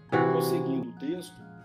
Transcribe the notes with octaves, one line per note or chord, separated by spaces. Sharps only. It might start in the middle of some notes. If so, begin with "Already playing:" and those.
C3 E3 F#4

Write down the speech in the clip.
Prosseguindo o texto,